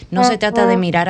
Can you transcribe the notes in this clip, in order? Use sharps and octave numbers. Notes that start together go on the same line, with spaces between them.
B3
A#3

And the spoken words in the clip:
no se trata de mirar